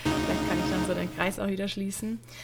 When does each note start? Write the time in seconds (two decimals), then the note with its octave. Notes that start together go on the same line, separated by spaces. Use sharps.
0.05 D2 C#3 D#4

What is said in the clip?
Vielleicht kann ich dann so den Kreis auch wieder schließen.